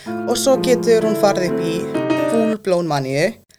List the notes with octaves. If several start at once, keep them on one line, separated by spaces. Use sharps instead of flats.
A2 F4
F3 G#3
D3 E4
F#3 A3 C4
C3 D#4
D#4
D4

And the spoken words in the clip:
og svo getur hún farið upp í full blown manju